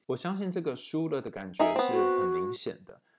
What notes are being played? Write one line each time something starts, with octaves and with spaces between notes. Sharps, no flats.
D#4 G#4 E5
B3 C4
F#4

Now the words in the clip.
我相信这个输了的感觉是很明显的，